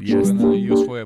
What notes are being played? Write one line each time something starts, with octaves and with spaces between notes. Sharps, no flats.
A#3 D4 G4
G3
A#3 D4 G4
G3
A#3 D4 G4